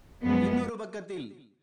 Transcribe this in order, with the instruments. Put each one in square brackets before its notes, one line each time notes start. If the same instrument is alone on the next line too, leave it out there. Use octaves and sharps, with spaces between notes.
[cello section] F#2 F3 G#3 B3